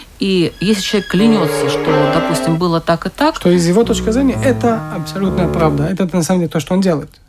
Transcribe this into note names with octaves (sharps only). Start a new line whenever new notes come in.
G#6
D3 G#4 A#4 C#5
C4 D4 E5
B1
A2
D#3
D2